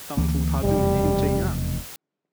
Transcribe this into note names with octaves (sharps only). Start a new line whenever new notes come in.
D2 E3 A#3
F1 E2 B2 G3